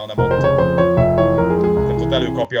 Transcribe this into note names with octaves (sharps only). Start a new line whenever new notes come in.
F1 A#4
C5
C#3
C#5
F2 C5
F3 C#5
F1 E5
E3 C#5
F2 A#4
G#4
G#3
G#4
C2
E3
C3